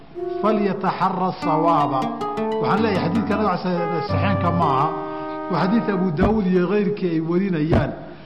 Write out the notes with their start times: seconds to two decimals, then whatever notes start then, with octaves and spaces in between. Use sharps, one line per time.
0.16 F4 F#4
1.42 D4
1.80 A#5
2.02 A#3
2.21 G#4
2.37 A3
2.52 B5
2.77 G2
2.95 B3
3.15 F#2
3.31 E4
3.77 G#4
4.09 G2 C3 D5
4.62 D#4 G4